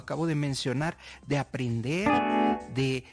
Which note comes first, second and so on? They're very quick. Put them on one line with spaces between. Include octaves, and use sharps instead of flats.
D4 G#4 B3 A3 F#4